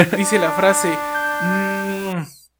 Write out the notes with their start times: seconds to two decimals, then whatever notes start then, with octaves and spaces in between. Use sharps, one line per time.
0.15 D4
1.14 G6